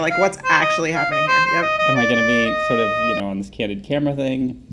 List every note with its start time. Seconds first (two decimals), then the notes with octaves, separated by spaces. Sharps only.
0.10 F5
0.44 C5
0.61 D#5
0.95 F5
1.11 D#5
1.28 C5
1.45 C5
1.62 D#5
1.79 D#5
1.95 D5
2.12 D5
2.46 D#5